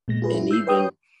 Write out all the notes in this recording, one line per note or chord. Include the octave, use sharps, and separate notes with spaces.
A#2 G#3 A#6
F4 G#4 B4
E4
E6 G6 C7
B4 C#5 G5 D#6 G6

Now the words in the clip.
and even